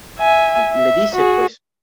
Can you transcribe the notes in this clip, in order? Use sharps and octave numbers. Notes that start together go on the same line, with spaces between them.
E5 G#5
E5
F#4 G#4